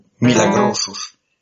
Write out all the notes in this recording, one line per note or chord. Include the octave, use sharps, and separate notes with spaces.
D#3
F3
G3
G#3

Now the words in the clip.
milagrosos,